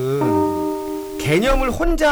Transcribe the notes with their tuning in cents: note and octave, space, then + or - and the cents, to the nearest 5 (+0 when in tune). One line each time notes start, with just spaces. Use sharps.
D#4 -20 G4 +0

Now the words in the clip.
음. 개념을 혼자